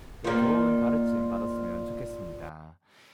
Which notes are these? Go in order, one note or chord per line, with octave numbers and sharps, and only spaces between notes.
D#3 A#3 F4 C5 D5